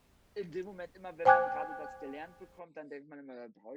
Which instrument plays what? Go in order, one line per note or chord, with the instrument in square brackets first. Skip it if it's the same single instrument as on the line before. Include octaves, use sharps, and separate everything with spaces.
[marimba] C5 G5 G#5 D6 F#6 G#6